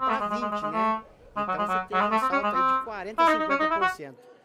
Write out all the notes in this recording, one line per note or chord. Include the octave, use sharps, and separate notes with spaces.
C4
A3
G#3
G#3
G#3
G#3
G#3
A3
G#3
F#3
G#3
F#3
F#3
G#3
A3
C4
C#4
G#3
C4
E4
D#4
D#4
C#4
D#4
E4
F#4